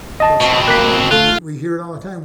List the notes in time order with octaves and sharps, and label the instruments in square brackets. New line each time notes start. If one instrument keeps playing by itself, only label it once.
[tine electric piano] D#5 A5
[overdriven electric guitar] B2 C4
[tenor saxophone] A#3 [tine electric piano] F#6 B6
[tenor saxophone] A3 [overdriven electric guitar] F4 [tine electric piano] F#6